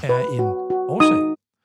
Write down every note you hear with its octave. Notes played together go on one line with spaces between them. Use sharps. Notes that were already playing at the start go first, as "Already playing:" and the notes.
B4
F#4
F#4
D#4 D#6